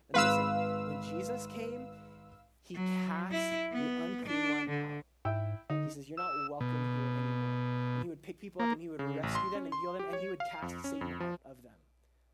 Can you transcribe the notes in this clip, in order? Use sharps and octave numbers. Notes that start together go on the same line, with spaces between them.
G#1 G#3 B4 F5 C6 E6
F#3
E4
B3
D4
D3
G#2 E4 G5 E6
D3 D#4
E6
B2
A#3
C#3
A1
C6
C#4
C6
G4
C#5
F5
F2
C#4
F2
F3